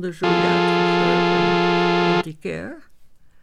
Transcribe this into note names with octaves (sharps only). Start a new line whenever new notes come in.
F3 F4 G#4 A4